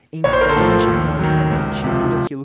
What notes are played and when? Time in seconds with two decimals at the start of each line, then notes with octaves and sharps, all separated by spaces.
0.24 A#1 C#5
0.33 C5
0.41 A#4
0.49 A4 C5
0.56 A2 F3
0.88 D#2
1.19 D#3 F#3
1.51 C#2
1.84 C3 F3